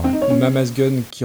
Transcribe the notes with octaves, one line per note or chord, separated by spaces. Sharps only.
C4
D#4
C#5
C#4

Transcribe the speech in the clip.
ouais. Mama's Gun qui